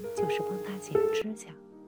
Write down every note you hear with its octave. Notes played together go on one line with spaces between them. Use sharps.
G#4
A4